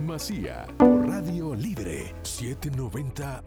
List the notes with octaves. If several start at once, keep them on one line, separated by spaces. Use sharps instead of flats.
B3 D4